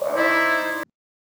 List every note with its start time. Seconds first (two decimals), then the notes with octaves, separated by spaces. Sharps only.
0.16 D#4 E4 C5 D5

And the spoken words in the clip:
Α,